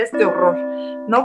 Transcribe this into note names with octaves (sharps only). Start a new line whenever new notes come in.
C4 E4 D5